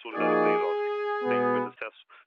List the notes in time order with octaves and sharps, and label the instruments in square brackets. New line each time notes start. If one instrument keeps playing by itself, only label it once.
[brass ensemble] F3 A#3 D#4 F#4 D5 [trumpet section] G#4
[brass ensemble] B2 G#3 B3